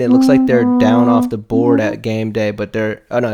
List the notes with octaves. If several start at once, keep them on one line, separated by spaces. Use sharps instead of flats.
B3
C4
A#3
B3
C4
D4
C#4
D#4